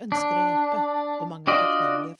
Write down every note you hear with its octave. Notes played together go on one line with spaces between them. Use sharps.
D4
D4 F4 F#4 D5 D#5